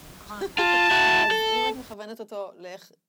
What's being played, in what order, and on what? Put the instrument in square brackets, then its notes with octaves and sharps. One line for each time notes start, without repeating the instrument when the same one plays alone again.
[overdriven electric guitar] F4 [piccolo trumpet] A5
[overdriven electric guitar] E4 F#4
A4